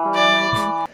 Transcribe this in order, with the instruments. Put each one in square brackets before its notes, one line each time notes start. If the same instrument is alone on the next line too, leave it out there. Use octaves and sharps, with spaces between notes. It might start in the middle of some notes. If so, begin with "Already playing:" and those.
Already playing: [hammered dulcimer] E3
[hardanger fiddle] D5